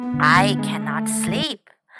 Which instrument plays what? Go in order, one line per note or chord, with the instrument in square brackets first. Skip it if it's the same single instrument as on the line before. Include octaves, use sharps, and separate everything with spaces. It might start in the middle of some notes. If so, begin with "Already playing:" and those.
Already playing: [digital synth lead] B3
[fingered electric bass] D3
[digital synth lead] A3
[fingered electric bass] D3 [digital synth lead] B3
[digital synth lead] G#3
A3
[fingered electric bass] E3